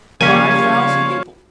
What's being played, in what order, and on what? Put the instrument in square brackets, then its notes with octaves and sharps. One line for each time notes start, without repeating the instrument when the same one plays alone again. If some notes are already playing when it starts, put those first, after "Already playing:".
[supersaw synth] C#3 G3 A#3 [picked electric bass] F3 [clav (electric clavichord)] C#4 G#5 [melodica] C#5 F5